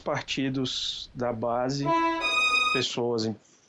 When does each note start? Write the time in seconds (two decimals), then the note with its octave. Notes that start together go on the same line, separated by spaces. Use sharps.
1.85 E4
2.24 D#6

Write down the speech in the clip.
partidos da base, pessoas